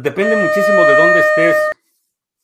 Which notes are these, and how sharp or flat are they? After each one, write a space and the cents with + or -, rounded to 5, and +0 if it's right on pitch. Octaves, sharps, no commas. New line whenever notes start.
D#5 -25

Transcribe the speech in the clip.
depende muchísimo de dónde estés.